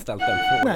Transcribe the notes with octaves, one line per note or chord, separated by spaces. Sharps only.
F#5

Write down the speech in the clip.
ställt den frågan?